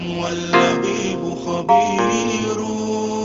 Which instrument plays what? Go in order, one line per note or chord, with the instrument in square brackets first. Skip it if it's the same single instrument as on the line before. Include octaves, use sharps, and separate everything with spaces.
[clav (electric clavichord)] C3 A#3 F4 [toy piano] F#5 C6 D#6
[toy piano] G#4 F5 A#5
[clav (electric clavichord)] A#2